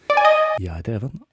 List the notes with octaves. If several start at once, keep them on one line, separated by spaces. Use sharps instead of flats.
D5
G#5
D#5